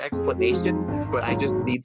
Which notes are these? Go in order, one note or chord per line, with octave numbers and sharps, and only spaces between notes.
F2 G#4
F#4
F3 G#3
D#4
G#1 D4
D#4
G#2 D#3 F#3 A#3 F4
F#4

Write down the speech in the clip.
explanation, but I just need